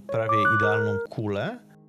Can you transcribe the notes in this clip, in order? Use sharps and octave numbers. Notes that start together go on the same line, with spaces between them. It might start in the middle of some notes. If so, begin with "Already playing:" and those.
C#5
D6
F#6
A#4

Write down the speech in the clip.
prawie idealną kulę.